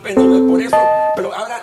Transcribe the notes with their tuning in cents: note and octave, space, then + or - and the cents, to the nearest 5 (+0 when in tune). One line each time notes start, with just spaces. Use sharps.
C4 -5 A4 +0
D#5 +0 A5 -10